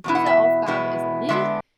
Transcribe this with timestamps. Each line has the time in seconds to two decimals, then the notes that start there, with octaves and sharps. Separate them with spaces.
0.04 E2 B2 B3 E4
0.15 F#5
0.26 E5
0.66 E2 B2 G#3 B3 E4
1.29 D3 G#3 B3 D4 E5